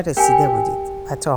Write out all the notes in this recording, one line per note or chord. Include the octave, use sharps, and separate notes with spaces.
G4 A#4 G5 G#5